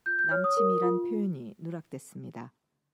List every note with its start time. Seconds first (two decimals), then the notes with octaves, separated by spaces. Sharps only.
0.06 F4 G6
0.19 G6
0.31 C#5 F6
0.44 D#6
0.57 A#4 D#6
0.83 F4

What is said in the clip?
남침이란 표현이 누락됐습니다.